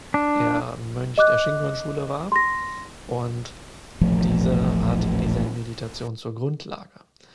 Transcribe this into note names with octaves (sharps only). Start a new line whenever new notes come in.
D4
D#5 D6 F#6
C6 A#6
D#1 A1 F3 A3